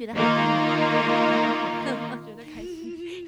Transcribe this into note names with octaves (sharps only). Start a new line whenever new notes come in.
D#3 A#3 D#4 F4